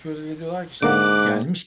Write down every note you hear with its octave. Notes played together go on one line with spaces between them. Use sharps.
G#2 D3 A#3 F#5 D6 F#6